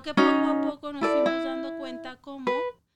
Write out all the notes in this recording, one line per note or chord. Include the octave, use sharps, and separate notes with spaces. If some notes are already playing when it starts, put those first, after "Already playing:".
C#4 D#4 F#4
E4 A4 D5
E4
B4